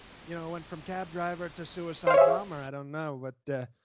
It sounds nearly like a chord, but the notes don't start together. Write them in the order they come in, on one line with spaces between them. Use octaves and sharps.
C5 F5 C#5 E5 G#4